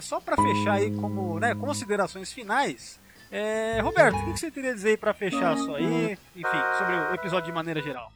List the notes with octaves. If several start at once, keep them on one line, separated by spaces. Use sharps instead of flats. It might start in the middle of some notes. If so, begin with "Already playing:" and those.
G#2 B5
B1 A2 A4
D#3 A4 A#4
C#2 G2 B2 G3 G#5
A#3 C#4 D#5
E3 B3 E4
F#4 A#4 C5 D#5
B4 E5
B4